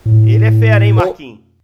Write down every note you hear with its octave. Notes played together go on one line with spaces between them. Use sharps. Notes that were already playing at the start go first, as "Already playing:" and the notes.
A2